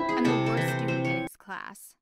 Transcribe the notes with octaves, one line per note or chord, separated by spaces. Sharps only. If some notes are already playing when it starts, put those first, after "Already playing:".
Already playing: C4 E4
G#4
C3 A4
A4
E3
C5
C4 C5
C#5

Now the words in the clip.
and the worst student in his class.